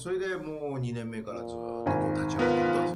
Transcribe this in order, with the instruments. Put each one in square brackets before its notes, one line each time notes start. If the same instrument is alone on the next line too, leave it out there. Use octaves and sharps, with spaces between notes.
[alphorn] A#2
[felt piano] G#1 D#3 G#5
[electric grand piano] B3 A#4 B4 [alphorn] F4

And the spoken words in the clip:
それでもう2年目からずっとこう立ち上がってきたんです。